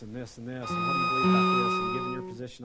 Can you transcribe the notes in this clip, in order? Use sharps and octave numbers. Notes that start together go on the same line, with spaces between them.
F3 D#6
F#3